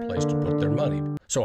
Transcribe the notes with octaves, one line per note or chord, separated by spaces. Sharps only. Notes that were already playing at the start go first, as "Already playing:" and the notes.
Already playing: A#3
D3
D3
G3